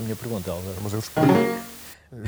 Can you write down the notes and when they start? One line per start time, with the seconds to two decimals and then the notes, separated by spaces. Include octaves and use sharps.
1.17 D#3
1.23 C#3
1.29 F#3
1.35 A#3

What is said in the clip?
minha pergunta, Álvaro. Mas eu respondo. Eu